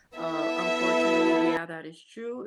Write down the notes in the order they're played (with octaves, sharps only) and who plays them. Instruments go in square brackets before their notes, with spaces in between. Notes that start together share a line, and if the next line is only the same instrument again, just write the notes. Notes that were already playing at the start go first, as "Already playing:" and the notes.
[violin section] B3 E4 A4 E5